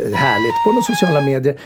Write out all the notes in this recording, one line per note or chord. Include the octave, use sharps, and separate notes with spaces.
B5
A#5
G#5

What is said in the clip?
härligt på några sociala medier